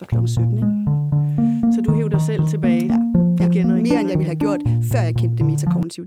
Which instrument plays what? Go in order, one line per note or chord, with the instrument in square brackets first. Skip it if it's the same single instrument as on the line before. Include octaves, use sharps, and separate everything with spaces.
[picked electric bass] A#2
A#2
G#3
D3
D3
A#3
A#3
D#3
D#3
D#3
A#3
A#3
F3
F3
A#3
D4
D#3
D4
A#2
A#2
A#2
D3
F3